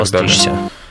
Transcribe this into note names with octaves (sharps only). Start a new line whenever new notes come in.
G2 F3
F4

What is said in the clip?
постричься. далее.